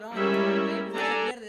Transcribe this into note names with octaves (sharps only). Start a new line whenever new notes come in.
G3 G#3 C#4 E4 A#4 E5
D4 A4 D5 G#5 A#5